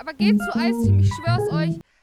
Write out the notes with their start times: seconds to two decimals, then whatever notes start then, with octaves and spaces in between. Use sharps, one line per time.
0.20 G#3
0.40 F5
0.55 A#3
0.84 G2
1.11 B5
1.27 A#2
1.38 G#4
1.51 E3